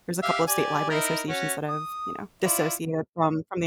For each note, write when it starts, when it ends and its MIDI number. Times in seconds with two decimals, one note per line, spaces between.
0.22 0.42 67
0.22 0.42 76
0.22 0.42 77
0.48 0.90 67
0.48 0.90 74
0.48 0.90 80
0.90 1.22 63
0.90 1.22 64
0.90 1.22 70
1.29 1.54 61
1.29 1.54 66
1.69 2.15 87
2.42 2.73 64
2.42 2.73 65
2.42 2.73 74